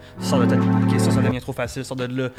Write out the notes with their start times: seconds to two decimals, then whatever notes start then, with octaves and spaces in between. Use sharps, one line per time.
0.13 A2 F#3 A3 C4